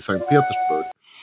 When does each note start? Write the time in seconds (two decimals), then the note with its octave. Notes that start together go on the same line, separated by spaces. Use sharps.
0.11 D5
0.18 F4
0.25 F#5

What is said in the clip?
Sankt Petersburg.